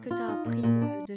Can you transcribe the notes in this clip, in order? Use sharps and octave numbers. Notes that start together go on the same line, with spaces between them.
F4
D#4
A#2
A#2
D4